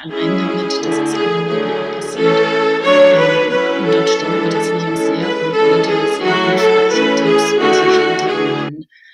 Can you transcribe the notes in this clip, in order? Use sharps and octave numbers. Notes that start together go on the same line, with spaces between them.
G#3 C#4 E4 G#4
D3 A3 E4
G#4
D3 F#3 A3 E4 G#4
E3 A3 C#4 A4
F#3 A3 D4 C#5
B4
F#3 C#4 E4 B4
A4
E3 G#3 D4
A4
G#3 C#4 E4
B4
E3 G#3 C#4 A4
G#4
F#3 A3 E4 F#4
A4
E3 A3 C#4 B4
G#4
D3 A3 E4 F#4
E3 A3 D4 G#4